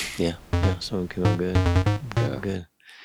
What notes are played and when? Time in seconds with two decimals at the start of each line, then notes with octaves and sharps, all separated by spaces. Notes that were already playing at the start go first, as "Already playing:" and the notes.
0.53 F2
0.63 F#2
1.25 G#2
1.55 F#2
1.66 F2
1.76 F#2
1.86 G#2
2.17 A#2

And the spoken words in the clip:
Yeah, yeah, some of them came out good. Came yeah. out good.